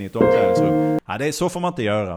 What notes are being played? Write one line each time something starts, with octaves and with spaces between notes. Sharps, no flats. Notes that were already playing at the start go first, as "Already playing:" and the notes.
A#3 C5
D#3